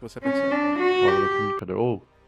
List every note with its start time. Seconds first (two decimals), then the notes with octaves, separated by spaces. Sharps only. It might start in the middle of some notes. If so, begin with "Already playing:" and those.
0.23 C#4
0.51 D4
0.79 F#4
1.08 G4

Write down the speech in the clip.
você percebe. Falava no comunicador: "Ou,